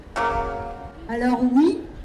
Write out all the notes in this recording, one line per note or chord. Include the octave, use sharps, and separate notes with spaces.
C#3 F#3 A#3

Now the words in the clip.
Alors oui,